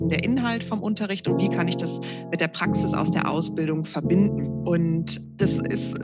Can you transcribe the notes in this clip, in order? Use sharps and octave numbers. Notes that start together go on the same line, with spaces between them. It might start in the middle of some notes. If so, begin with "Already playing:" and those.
Already playing: F2 C3 E3
C3 F3 A#3 C#4
F2 C3 D#3 G#3
D#2 C#3 F3 A3 C4
E2 C3 E3 A3 C#4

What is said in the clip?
denn der Inhalt vom Unterricht und wie kann ich das mit der Praxis aus der Ausbildung verbinden. Und das ist